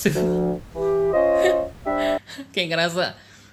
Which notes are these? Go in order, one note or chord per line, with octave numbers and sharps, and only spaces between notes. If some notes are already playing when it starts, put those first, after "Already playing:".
D2 F3
E3 G4
C#4 F4 C5 D#5
G3 D4 G4 C5 E5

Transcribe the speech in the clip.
Itu kayak ngerasa